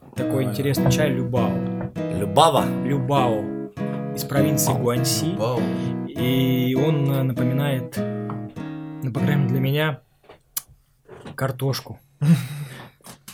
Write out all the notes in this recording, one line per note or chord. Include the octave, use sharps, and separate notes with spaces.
A#2 A#3 D#4
F#3 B3 E4
A#2 F#3 B3 E4
E3 A#3 D#4
B2 F#3 C#4 E4
C#3 G#3 C#4 E4
C#3 E3 G#3
C#3 E3 G#3 D#4
D#3 A#3 E4
B2 F#3 A#3 E4
C#3 E3 A#3 E4
E3 A#3 E4
E3 B3 D#4
A#2 G#3 D#4
D#3 A#3 C#4
A#2 F#3 A#3 E4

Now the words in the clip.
такой А, интересный чай Любао. Любава. Любао. Из провинции Гуанси. Любау. И он э, напоминает, ну, по крайней мере, для меня, картошку.